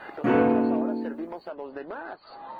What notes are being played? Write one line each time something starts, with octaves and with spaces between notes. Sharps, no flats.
A#3 C#4 D#4 F#4 A4 B4